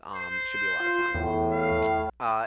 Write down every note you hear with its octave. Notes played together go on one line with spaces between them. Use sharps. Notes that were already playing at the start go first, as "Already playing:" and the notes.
C5
F4
E2 A2
F5